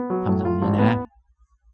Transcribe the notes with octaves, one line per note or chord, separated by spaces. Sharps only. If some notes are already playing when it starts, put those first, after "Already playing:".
Already playing: B3
F#3
A2
F4
A1
B3